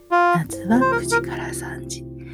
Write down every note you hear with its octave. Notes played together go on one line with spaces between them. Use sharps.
F4
C5
A#4
A#4